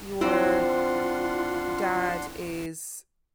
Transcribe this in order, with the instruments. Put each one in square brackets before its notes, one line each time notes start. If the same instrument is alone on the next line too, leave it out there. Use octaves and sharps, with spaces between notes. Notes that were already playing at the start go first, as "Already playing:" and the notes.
[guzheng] F3 C4 [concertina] D4 F#5 C6 [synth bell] E4 [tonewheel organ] F4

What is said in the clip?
your dad is